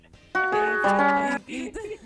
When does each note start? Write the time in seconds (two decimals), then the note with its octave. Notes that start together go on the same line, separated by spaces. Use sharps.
0.35 F#4
0.52 G#4
0.84 G3
0.99 C#4